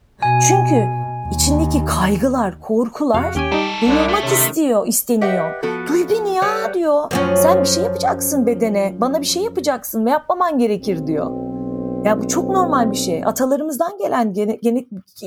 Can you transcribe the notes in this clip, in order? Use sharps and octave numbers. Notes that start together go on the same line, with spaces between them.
B2 G#5
D#2
F2 C3 F#4 F5
D#2 C#4 G4 G#5
G3 G#3 D#4 A4
C2 D4
A3
C3 D#3 C#4
G4 B4 D#5 E5 F#5 G5
F3 B3 F#4 A4
G3 B4 C#5 F#5
F#2 F3 C#4
B1 C4